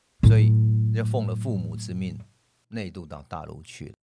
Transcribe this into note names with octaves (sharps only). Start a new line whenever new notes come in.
A2 F#3